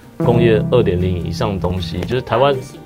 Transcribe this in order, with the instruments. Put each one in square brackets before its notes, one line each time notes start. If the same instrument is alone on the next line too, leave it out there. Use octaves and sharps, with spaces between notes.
[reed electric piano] C2 E3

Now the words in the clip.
工业二点零以上的东西，就是台湾